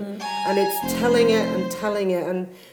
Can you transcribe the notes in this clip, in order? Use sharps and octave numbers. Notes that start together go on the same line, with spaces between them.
G#5 A#5
F1 C5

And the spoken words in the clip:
Mm-hmm. And it's telling it and telling it and